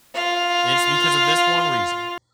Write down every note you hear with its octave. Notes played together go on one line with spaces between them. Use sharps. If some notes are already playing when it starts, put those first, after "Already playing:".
F4 F5